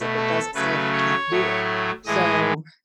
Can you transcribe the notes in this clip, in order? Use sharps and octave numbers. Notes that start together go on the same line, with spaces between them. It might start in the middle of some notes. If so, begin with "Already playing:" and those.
Already playing: B2 A3
A4
C#3 F#3 A3 B4
C#5
A2 F#3 A3
A2 E3 G#3 D#5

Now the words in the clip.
If it doesn't say it, they can't do it. So